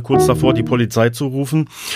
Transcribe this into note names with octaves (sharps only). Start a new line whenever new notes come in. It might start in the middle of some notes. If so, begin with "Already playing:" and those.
D#2 F#4
D#3 A#3 E4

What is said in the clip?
kurz davor die Polizei zu rufen